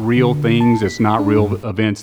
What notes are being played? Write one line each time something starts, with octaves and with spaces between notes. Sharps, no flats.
D3
A5
B6
D4
G2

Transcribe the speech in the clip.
real things, it's not real events